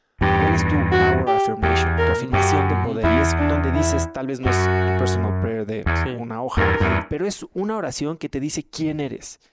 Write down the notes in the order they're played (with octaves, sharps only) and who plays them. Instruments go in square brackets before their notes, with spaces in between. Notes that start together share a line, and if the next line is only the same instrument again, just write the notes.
[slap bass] E2 G2 [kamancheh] G4
[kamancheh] F#4
G4
[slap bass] E2 [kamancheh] G4
[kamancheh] A#4
[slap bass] F#2 [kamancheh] G4
[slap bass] E2 [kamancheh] E4
[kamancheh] D4
E4
[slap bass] F#2 [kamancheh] F#4
[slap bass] E2
[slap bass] E2 G2 [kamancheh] A#4
[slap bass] E2 G2